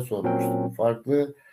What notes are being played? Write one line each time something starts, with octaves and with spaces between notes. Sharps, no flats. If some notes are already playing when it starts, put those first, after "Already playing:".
A#2 F#3 C4 C#4 A#4 G5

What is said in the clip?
sormuştuk. Farklı